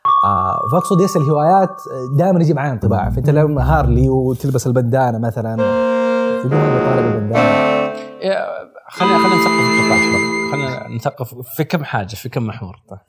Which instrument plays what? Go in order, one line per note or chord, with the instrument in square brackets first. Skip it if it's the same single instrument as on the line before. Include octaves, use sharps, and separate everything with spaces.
[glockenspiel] C#6 D6
[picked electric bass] G2
A#1
D3
C2
C#2
[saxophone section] A#3 C5
D#2 F3 F#3 G#3
D3 A3 C4 D4
[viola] E3 A3 [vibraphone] E4 G4 A#5 [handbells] B5 D#6 [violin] C7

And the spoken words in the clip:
آه فأقصد yes الهوايات دائما يجي معايا انطباع. فأنت لما Harley وتلبس البندانة مثلا و... فيقول هذا طالع ببندانة. خلينا خلينا نثقف القطاع إحنا. خلينا نثقف في كم حاجة في كم محور؟